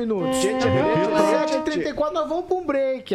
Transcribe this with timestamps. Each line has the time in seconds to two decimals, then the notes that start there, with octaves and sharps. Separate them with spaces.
0.21 C4
0.51 C4
0.81 D#4
1.12 D#4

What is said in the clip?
minutos. Repita. 7 e 34 nós vamos para um break.